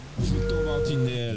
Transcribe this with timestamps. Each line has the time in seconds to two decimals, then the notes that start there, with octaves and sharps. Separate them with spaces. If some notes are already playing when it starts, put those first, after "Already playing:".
0.18 G1 F#2
0.30 F#2 A#4
0.86 C3